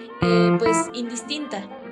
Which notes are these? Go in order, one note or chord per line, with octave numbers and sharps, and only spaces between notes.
F3
E4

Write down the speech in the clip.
eh, pues indistinta.